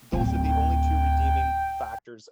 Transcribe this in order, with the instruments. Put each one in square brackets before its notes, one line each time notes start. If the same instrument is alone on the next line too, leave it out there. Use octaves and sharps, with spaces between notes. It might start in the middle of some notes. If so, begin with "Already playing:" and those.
[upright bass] D1 [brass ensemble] G5